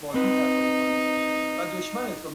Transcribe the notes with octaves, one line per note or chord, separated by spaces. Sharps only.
C4 D#4 B4